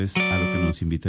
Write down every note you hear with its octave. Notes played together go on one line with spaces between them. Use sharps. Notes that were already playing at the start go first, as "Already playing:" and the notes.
F#3 D5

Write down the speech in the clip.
es a lo que nos invita